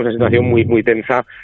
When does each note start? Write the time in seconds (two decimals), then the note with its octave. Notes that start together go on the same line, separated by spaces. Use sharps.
0.19 A#2
0.23 G2
0.27 C#3
0.31 B3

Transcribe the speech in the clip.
es una situación muy muy tensa